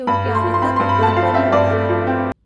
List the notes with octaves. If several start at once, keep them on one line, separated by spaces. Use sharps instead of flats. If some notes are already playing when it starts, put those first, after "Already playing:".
G2 B5
A3
C6
F3
C6
C4 B5
C6
G2
B5
A3 A5
F3 F5
C4 E5
G2 D5
A3
F3
C4